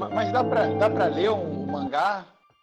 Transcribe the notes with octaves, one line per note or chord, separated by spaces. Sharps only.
G#2 F5
E3 A3 C#4 E4
G#2 G5
E3 A3 C#4 E4
G2
E3 G3 A#3
G5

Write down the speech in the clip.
Ma- Mas dá pra, dá pra ler um, um mangá?